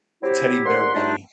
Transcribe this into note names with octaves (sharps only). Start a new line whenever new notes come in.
F#3 C4 E4 G4
D3 A#3 F#5 C6
F#3 G3 A3 D4 D#4 F4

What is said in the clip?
teddy bear bunny